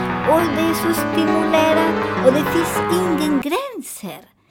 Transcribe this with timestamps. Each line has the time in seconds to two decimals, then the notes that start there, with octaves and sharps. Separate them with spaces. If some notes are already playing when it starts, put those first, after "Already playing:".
Already playing: D2 B2 F#3 B3
0.09 E2
0.24 E2
0.39 A2
0.53 G#3
0.68 G#3
0.83 A2
0.97 A2 D4
1.13 G#3
1.27 G#3 F#4
1.42 A2
1.57 G#2 D4
1.72 G#3 B4
1.77 A4
1.87 G#3
1.96 A4
2.02 G#2
2.17 F#3
2.32 C#3
2.46 F#2 B4
2.61 F#2
2.76 G#2 G#4
2.91 F#3
3.06 F#3